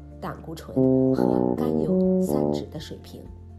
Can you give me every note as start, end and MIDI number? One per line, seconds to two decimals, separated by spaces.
0.76 1.15 48
1.17 1.57 35
1.57 1.87 39
1.88 2.26 54
2.28 2.56 38